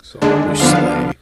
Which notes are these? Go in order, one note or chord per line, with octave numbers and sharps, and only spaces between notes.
D#2 D3 G#3 D4
D3 F3 B3 D4 F5